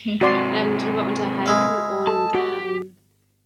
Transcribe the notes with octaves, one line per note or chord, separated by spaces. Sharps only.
G#2 C3 F#4 D5 C6
G#3 E4 F5
A4 A5
F#4 G4